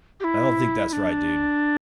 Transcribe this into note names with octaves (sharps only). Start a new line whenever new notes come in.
G4
E4
E4
D4